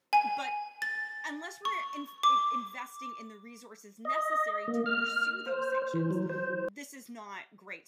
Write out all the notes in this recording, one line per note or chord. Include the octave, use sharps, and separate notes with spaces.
G#5
A6
C#6
D6
D#5
A#3
F6
C5
E3
F#3
C5